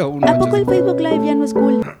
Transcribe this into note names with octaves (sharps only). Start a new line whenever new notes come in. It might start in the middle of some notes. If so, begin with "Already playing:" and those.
B2 E5
C#4 B4
A3 A4
A3 B4